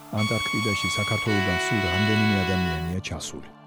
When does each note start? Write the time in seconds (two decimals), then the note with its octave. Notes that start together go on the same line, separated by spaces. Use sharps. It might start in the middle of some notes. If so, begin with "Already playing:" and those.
0.19 C#6
1.26 E4 F#4